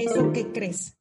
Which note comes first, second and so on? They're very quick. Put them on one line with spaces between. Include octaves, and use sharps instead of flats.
A#3 A3 F3 D#3 G3